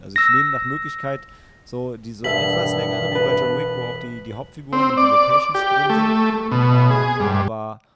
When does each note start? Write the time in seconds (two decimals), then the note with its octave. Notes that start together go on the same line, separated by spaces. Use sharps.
0.16 E6 A#6
2.24 E1 G2 E5 B6 F#7
3.12 B4 A5
4.73 C4
4.97 D5
5.55 G4
5.90 A3
6.51 B2
6.91 G#4
7.20 G2